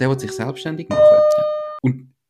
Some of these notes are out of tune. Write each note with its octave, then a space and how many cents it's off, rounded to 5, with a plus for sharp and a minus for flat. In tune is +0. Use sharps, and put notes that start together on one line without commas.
F#4 +45
D#5 -45